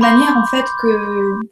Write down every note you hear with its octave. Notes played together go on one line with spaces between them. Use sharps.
B5 C6 D6 G6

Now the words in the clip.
manière, en fait, que